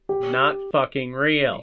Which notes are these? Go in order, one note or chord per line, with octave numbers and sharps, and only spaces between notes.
G4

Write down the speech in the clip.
Not fucking real.